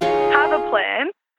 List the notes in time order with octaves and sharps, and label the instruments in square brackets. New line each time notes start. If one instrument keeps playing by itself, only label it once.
[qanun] D#4 G#4 C#5 [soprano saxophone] F4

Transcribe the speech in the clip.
have a plan